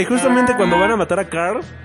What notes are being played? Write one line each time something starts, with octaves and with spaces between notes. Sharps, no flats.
F3
B3
A#2
D#4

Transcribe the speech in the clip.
Y justamente cuando van a matar a Carl,